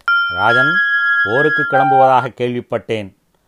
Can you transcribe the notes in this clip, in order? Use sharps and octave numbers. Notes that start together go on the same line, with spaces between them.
F6
G#6
G5